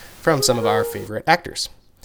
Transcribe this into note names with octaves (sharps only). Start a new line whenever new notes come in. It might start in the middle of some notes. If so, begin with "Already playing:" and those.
C5
G#4
G#5
A#4